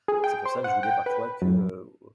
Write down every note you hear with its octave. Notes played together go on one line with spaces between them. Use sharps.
G#4
G5
C5
F#5
G5
B4
F#2